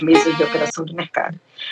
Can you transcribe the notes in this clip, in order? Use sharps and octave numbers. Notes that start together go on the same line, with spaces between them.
A#3 G#4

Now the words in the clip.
mesas de operação do mercado.